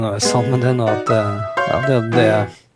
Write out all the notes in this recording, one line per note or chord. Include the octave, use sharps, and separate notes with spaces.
G#3 B3
D#4 F#4 D5
E5 D#6 E6
C#5 F5 C6 G6
E5
B2 E3 B3 F#4